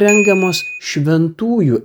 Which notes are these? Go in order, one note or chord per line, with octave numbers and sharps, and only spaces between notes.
D#7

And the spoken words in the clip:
rengiamos šventųjų